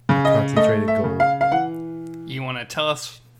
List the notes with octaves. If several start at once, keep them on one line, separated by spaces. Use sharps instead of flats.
C#3
D#5
A3 D#5
E5
C#3
F5
F5
E3 F#5